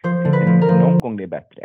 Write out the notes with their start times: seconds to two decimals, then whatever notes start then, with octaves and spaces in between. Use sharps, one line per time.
0.04 F3 C5
0.25 D3
0.33 B4
0.47 F3
0.62 A#4
0.69 F3